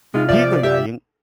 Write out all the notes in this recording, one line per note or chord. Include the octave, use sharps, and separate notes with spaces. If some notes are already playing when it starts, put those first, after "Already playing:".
C3 G#3 D#4 F4
F3 D5 E5
C5
G4 D5 E5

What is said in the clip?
第一个原因。